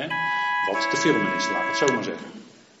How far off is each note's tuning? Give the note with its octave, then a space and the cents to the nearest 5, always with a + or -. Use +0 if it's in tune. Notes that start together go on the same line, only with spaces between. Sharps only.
G#5 +0 B5 +0
E4 +0 C#5 +0